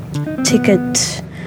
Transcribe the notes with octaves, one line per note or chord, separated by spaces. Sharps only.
D3
D#4
C4
B3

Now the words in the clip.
ticket